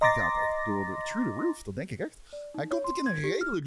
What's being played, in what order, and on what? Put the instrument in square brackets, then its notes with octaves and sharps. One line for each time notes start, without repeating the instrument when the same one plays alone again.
[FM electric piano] D#5 A#5 C6 D6 A6 A#6
[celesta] D5
D#4
C#5
C6
G#6
G4
F6